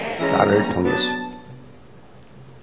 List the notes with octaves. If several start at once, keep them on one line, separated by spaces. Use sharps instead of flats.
E3 G#3 C#4 A#5
G3 A#3 C#4
F#3 B3 D4 A5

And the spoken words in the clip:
나를 통해서.